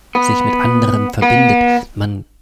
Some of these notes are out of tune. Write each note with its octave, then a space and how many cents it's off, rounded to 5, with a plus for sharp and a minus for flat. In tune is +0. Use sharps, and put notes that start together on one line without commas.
B3 +0
B3 -40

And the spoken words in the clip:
sich mit anderem verbindet. Man